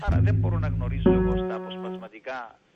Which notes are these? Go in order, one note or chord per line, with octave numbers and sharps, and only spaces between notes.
G#1 E2
F#3